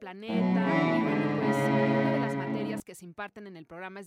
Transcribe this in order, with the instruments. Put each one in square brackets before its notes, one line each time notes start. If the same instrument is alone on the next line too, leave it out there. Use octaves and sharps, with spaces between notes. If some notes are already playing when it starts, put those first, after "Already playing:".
[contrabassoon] A2 [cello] F#3
[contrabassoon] B2
C#3
[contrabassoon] C#3 [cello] E3
[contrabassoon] D3
B2
A2
[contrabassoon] G#2 [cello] D3
[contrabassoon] A2 [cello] C#3
[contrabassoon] G#2
A2
A2
G#2